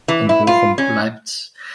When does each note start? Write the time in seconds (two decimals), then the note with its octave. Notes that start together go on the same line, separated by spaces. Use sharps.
0.08 E3
0.29 E4
0.47 F4
0.78 C#4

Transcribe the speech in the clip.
in Bochum bleibt.